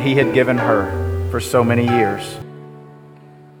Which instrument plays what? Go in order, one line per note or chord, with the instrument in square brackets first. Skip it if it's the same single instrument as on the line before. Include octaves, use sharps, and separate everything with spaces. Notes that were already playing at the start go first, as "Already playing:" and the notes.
[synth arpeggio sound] A2 B4 D7
D4 A#4 C#5
[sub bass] F2
G#2
[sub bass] A2 [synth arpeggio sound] G5 E6 G#6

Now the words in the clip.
he had given her for so many years.